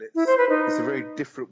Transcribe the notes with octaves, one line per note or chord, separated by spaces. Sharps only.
E4
C5
B4
D#4